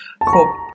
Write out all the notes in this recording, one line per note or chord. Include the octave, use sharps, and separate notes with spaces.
A5
C#6
A#5